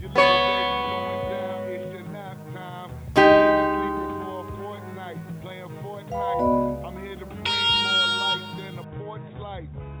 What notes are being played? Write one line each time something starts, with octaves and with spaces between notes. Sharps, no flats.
B3 C#5
G#3 D#4 G4
B4 F5 G5 B5
B3 F#4 D5 D#5 B5
A#4